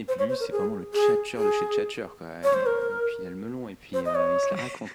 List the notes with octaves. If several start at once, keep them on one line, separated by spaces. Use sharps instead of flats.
C5
C#5
C5
A#4
G#4
G#4
G#4
C#5
C5
A#4
C5
D#5
C#5